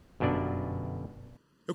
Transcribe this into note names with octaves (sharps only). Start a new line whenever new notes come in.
G1 F#2 B2 D4 D5